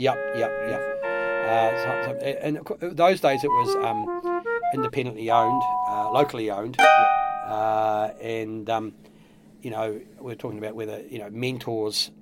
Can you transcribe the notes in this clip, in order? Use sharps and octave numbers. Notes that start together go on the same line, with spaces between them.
G#4 C#5
F4 A#4 A5
G#5
B5
G4
G#5
F4
F4
A#4
F5
A4
F#5 B5
D#5 F#5 G5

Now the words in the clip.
Yep, yep, yep. Uh, so, so, and those days it was um, independently owned, uh, locally owned, Yep. uh, and um, you know we are talking about whether you know mentors.